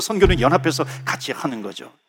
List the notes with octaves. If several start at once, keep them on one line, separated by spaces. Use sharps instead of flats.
C3 E4